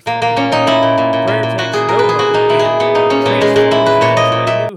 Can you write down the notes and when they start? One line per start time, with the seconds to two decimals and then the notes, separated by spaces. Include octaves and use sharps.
0.06 A#2 A#3
0.21 A#2 A#3
0.36 A#2 C#4
0.52 A#2 D#4
0.67 A#2 E4
0.82 A#2
0.98 A#2
1.13 A#2
1.27 A#2
1.43 A#2
1.58 A#2 F#4
1.73 A#2 G#4
1.88 A#2 A#4
1.99 B4
2.04 A#2 G#4
2.19 A#2 F#4
2.34 A#2 D#4
2.49 A#2 E4
2.59 G#4
2.65 A#2
2.80 A#2 B3
2.95 A#2 D#4
3.10 A#2 C#4
3.25 A#2 B3
3.41 A#2 G#3
3.56 A#2 G#3
3.71 A#2 E4
3.86 A#2 B4
4.01 A#2 C#5
4.16 A#2 D#5
4.32 A#2
4.47 A#2 E5